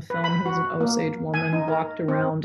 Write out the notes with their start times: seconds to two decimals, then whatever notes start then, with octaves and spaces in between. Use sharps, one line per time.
0.10 B4
0.24 B5
0.46 F#4
0.80 A#3
1.34 G#5
1.53 D#4
1.68 A#4
2.08 C4